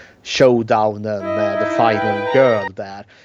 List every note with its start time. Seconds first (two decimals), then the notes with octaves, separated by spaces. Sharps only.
1.20 E4 D#5
1.55 D#4 E4
1.91 B4 G5
2.28 A#5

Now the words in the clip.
showdownen med The Final Girl där.